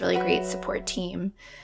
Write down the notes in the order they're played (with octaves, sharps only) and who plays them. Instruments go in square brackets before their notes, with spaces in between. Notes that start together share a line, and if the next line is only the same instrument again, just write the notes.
[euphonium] F#3 [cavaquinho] F#4 B4 E5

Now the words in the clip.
really great support team.